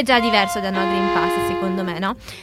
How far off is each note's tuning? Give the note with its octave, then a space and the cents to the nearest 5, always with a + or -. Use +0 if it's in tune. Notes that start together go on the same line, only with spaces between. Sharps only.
F5 +0 C6 +0
F4 +0 G#4 +0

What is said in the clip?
è già diverso da No Green Pass, secondo me, no?